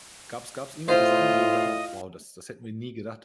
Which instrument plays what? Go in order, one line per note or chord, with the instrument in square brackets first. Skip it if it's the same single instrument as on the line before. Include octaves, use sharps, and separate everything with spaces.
[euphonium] A2 [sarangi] F4 [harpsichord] C5 [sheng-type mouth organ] D#5